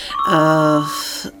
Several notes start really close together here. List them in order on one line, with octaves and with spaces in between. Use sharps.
D6 C#6 E6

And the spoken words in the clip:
uh,